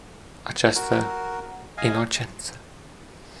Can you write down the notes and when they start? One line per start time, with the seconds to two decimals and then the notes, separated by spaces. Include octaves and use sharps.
0.76 F#4 A#4
1.78 D#5 F5 G#5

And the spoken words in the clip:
Această inocență.